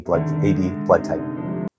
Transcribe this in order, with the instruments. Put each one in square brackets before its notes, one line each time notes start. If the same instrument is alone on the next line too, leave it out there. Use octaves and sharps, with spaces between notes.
[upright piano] C3
[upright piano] D3 [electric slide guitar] D#3
[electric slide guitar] G#3
[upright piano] C3 [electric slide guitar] D#4
[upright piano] D3
[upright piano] F3 [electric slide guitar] G#3
[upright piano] G3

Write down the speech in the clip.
blood, AB blood type.